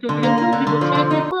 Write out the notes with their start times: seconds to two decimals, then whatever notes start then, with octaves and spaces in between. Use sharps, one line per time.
0.09 D3
0.23 A#3
0.38 A#3
0.53 D3
0.67 D3
0.81 F3
0.95 D3
1.11 D#4